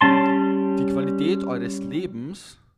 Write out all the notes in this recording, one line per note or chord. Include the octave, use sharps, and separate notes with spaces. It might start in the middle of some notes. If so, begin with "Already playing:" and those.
G3 C#4 A5 C6